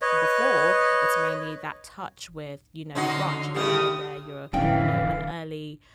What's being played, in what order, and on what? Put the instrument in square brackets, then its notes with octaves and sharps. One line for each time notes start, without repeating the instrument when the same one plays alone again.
[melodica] B4 C#5 D#5
[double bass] D3 [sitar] C#4 D#4 F#4 [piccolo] C6
[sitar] A2 C#3 G3 [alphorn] G4 [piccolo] D#6
[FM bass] D1 [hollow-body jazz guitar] F2 C#4 G5 [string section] D3 E3 [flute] F5